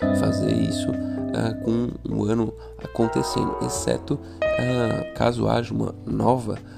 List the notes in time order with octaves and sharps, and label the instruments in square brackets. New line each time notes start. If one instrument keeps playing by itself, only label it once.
[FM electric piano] G2 C4 D4 D#5 E5 A6
[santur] A#4 E5 G5 A#5
B3 D#4 F#4 B4
A#4 C#5
A3 G#4
F#3 A3
[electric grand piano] D#5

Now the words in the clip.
fazer isso uh, com o ano acontecendo, exceto uh, caso haja uma nova